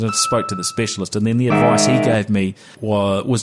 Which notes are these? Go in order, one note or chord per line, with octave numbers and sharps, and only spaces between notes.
E6
G#2 D#3 E5 D6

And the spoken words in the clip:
And I spoke to the specialist, and then the advice he gave me was, was